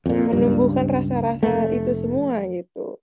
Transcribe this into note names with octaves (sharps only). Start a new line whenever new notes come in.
F2 A#2
C#2 G2
F1 A3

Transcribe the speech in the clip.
menumbuhkan rasa-rasa itu semua gitu?